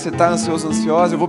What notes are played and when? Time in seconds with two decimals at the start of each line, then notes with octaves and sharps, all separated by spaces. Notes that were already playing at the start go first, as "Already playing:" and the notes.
0.13 C3
0.27 A3
0.42 A#2
0.54 G#3
0.70 A3
0.98 D4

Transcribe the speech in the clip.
você está ansioso ou ansiosa, eu vou